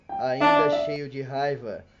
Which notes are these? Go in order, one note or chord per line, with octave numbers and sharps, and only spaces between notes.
G5
D4 E5
D5
E5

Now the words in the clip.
Ainda cheio de raiva,